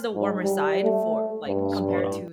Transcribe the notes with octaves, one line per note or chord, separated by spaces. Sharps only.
G#2
G3
A3
G2